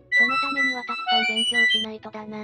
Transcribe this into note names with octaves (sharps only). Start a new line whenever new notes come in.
B6
E6
B6
E6
F#5
D7
F#7
B6
G7